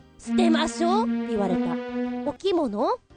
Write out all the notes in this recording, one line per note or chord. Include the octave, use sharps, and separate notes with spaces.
A#3
A#3
B3